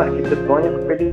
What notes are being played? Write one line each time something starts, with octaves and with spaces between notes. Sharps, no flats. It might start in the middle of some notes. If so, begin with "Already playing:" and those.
Already playing: C#3 F3
C#3 F3
C#3 F3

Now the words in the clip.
arquitetônico ele